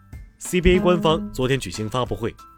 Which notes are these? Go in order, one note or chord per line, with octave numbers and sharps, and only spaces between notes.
A3
G#3